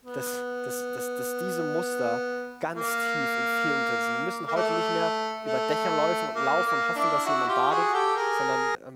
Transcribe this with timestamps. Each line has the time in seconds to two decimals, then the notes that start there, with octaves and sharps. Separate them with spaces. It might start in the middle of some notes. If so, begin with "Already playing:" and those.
0.05 B3
2.75 A#3
4.48 A#3
4.55 A3
5.45 A3
6.35 A#3
6.65 A#3
6.95 D4 E4
7.26 E4 F#4
7.48 F4 G4
7.70 F#4 G#4
7.93 G4 A4
8.16 G#4 A#4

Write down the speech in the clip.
dass, dass, dass, dass diese Muster ganz tief in vielen drin sind. Wir müssen heute nicht mehr über Dächer laufen und, laufen und hoffen, dass jemand badet, sondern